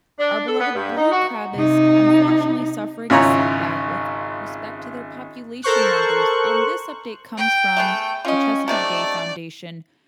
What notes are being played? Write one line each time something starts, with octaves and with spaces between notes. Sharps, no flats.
D4
A4
B3
G2
D#4
F#4
C3 D#4
G#1 C#3 E4 F4 C#5 A#5
A4 A#4 C5 C#6 F#6
G5
A3 B3 G#4
C#4 F4 D#5
C3 D#3 A3 D5